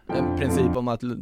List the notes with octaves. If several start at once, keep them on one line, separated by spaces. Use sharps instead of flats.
F2 D3 F3 G5
F2 D3 F3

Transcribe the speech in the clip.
En princip om att